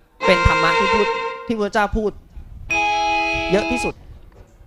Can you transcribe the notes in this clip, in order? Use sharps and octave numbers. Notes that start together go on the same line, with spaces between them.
A#4 C5
E4 G#4 G#5 D#7